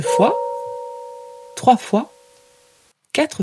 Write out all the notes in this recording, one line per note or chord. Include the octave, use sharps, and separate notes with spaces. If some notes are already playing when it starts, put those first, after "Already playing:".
A#4 B4 C#5 A#5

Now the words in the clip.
fois, trois fois, quatre